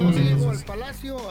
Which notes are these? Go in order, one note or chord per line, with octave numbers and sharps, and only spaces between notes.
F3
E3
C#3